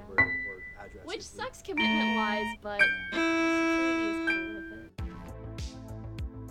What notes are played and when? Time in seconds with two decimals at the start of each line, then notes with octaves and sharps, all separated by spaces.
0.18 B6
1.78 A3 A#5 D7 G7
2.79 G6 C#7 D7
3.13 E4
4.27 G6 D7